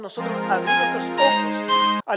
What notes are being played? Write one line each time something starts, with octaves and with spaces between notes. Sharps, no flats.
F3 G#3 C4 F4 A#4
G#5
G#3 D#4 C5 A#5
C6